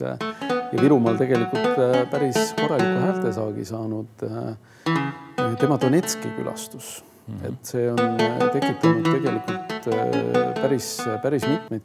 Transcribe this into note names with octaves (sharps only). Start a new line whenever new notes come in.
A3
C#4
B3
F#3
F#3
F#3
A3
B3
C#4
B3
A3
A3
F#3
E3
C#3
B3
B3
C#4
A3
B3
A3
B3
C#4
E3
E3
F#3
F#3
A3
B3
C#4
B3
A3
B3
A3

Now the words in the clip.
ja Virumaal tegelikult päris korraliku häältesaagi saanud. tema Donetski külastus Mm -hmm. et see on äh, tekitanud tegelikult äh, päris, päris mitmeid